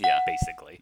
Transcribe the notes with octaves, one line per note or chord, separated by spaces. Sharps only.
F#5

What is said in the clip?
Yeah. Basically.